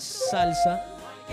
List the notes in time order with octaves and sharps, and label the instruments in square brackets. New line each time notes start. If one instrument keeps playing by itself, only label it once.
[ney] C5
F#5
F5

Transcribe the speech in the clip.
salsa